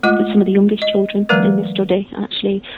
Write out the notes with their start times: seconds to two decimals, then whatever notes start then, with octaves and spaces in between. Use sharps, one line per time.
0.03 G#3 A3 F4 D#5 D6
0.82 D#5
1.29 D#3 F3 G3 A3 A#4 B4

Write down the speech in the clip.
that some of the youngest children in the study actually